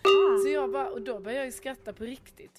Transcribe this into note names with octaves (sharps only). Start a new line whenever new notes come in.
G4 D#6 F7